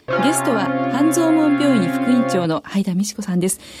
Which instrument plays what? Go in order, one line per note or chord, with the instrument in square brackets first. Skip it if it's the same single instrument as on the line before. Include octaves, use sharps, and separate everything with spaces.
[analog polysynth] C3 C#4 F4